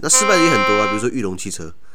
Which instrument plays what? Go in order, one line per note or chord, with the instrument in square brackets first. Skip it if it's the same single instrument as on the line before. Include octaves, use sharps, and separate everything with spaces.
[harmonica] C4